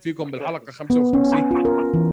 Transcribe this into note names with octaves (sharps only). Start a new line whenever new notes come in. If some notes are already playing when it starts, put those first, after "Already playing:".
B3
C#4
F4
A#4
E3